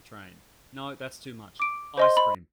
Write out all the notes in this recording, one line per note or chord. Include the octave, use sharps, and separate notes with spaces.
D6 D7
C5 D#5 C6
B5